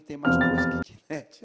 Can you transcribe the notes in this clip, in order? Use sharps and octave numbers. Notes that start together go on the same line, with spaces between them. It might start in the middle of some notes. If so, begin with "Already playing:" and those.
F1 E2 C3 F3 C4 F6
A6
A6